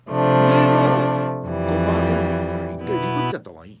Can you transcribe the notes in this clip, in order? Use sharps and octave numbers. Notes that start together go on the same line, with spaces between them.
C3 F3 A3 D4
F2 E3 G3
B2 B3 E4